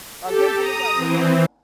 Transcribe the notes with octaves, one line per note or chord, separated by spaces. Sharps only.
G4 A4
A#5 D#6
E3 C4